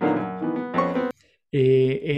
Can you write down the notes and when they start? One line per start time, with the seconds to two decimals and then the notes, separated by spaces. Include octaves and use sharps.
0.01 A#2 D3 D#3 F#3 A#3 B3
0.17 F#2
0.41 D#3 E3 B3
0.56 B3
0.74 F2 B3 C#4 C5 C#6
0.94 B3 C4 B4